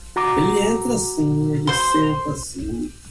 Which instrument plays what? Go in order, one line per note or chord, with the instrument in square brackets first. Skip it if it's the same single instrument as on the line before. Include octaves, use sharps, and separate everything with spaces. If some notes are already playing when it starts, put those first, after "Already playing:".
[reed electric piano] F#4 A#5 D6
[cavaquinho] C5 C6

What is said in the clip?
Ele entra assim, ele senta assim,